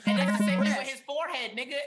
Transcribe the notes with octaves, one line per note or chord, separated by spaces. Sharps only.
G#3
F#3
G#3
G#3
F#3
G#3